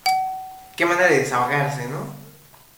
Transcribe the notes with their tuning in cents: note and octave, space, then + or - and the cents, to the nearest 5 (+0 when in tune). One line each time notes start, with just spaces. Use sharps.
F#5 +35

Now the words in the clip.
qué manera de desahogarse, ¿no?